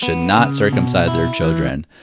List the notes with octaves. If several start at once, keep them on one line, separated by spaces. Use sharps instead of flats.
B3
C#3
B2
E4
E3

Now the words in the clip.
should not circumcise their children